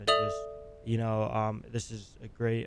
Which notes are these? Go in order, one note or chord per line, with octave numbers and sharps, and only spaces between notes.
A4 D5 E5 D#6 F7 F#7